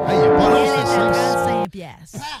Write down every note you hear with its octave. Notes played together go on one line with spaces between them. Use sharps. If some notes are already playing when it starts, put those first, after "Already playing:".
Already playing: F2 D3 G3
C#4
D4
C#4
A#2 F3